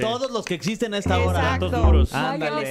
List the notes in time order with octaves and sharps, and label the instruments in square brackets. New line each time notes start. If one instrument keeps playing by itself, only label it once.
[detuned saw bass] F2
[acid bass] D2